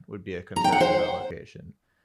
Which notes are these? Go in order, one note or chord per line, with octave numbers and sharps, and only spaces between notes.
A#5
G5
F#5
C5